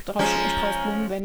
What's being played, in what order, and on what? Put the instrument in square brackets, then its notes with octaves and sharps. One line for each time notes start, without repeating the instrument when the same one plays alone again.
[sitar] F3 G#3 C#4 [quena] A#5